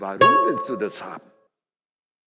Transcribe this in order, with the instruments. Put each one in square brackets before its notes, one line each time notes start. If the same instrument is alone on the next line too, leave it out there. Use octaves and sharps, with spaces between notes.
[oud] C#5